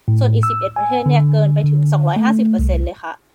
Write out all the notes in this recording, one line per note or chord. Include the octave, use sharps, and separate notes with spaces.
A2
E6
G#5
D3
D3
A3
C2